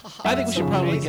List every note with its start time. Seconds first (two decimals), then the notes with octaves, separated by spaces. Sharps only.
0.25 F#2 E5 F#5
0.57 C#3 F3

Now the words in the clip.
I think we so should probably crazy,